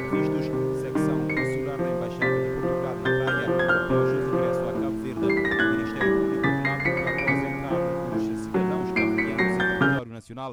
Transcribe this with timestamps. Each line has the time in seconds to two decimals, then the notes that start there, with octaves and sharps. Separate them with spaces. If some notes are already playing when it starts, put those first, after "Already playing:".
Already playing: C3 B6 C#7
0.10 D#3 G3
0.53 C3
0.95 D#3 G3
1.30 C#7
1.37 C3 A#6 C7
1.79 F3
2.22 C3 A6 B6
2.63 F3
3.05 C3 G6 A6
3.27 F6 G6
3.48 F3
3.59 G#6
3.68 F6 G6
3.90 C3
4.33 F3
4.75 A2
5.17 E3 G3
5.30 C7
5.37 B6
5.45 A#6
5.51 A6
5.59 A2 F#6 G#6
6.01 E3 G3 G#6 A#6
6.43 C#3 A6 B6
6.65 A#6 C7
6.80 C7
6.85 F3 B6 C#7
6.97 C#7
7.07 A#6 C7
7.18 D7
7.27 C#3 B6 C#7
7.70 F3
8.12 A2
8.54 F#3
8.96 A2 C7 D7
9.18 B6 C#7
9.38 F#3 A#6 C7
9.60 G6 A6
9.81 C#3 F6 G6